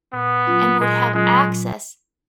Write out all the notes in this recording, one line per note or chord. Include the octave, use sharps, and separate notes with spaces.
A#2 B3
F#3 C#4 F4
A#2 G#3
F#3 G#3 C#4 F4
A#2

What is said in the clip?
and would have access